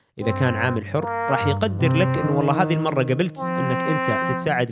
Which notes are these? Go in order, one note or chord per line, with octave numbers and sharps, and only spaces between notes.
G2 C4
A#3
G2
C3 C4
D#3
F3 C4
F3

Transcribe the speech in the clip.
إذا كان عامل حر راح يقدر لك إنه والله هذه المرة قبلت إنك أنت تتساعد